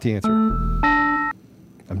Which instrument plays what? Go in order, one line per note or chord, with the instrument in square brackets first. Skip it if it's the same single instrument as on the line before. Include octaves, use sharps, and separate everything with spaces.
[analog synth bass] A3 [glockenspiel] E6
[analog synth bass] E1
[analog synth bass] D4 [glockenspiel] A5 E6 A#6